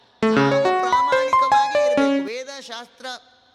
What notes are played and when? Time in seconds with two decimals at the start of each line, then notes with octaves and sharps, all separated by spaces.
0.23 A3
0.36 C#3
0.51 C#5
0.65 F#4
0.92 B5
1.12 C5
1.33 C6
1.52 G#5
1.75 D5
1.97 C#4